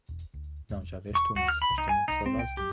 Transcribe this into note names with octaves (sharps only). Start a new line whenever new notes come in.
C#6
F#4
F6
B5
D#4
G#5
D#4
C4
G5
G4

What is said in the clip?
Não, já deste uma, supostamente só dás uma.